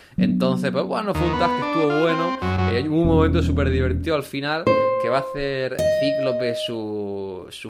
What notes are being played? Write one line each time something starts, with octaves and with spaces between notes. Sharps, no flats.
F#3 B3 D4
D#2
B3
D4
F4
C4
F#2
F#2
E1 E2 F3 C#4
C5
D#5